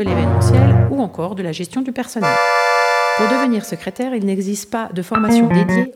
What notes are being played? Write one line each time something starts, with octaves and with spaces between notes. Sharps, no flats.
F#2 A#2
B4 D5 F5 A5 D6
E6
A#3
F3
F#3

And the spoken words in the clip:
l'événementiel ou encore de la gestion du personnel. Pour devenir secrétaire, il n'existe pas de formation dédiée